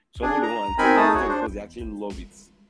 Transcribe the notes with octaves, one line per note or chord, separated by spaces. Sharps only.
D4 G#4
A#5
C4 D#4 A#4 G#5 B5
A3 D#4 G#4 A5 D#6
F#4 G#4 C#5
D4 C5